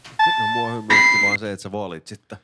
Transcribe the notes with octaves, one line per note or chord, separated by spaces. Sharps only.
A5
B5 C7